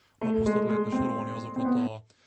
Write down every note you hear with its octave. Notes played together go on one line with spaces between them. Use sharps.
A3
G#3
G#3
C4
C4
B3